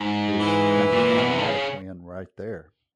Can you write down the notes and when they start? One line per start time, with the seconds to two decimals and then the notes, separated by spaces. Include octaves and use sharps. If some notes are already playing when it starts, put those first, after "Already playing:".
Already playing: G#2
0.40 E3
0.92 A#2
1.04 A#2
1.18 B2
1.31 C3
1.38 D3
1.44 C#3